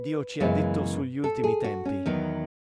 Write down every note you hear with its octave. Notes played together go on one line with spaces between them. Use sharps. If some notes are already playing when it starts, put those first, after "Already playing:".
Already playing: B4
F#2 C#3 E3 G#3 B3
A4
G#4
F#4
C#4
E2 D#3 F#3 B3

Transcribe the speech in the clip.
Dio ci ha detto sugli ultimi tempi.